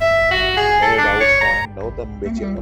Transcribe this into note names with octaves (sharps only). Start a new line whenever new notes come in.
E5
F#4
G#4
A4
D4
C#5
A#5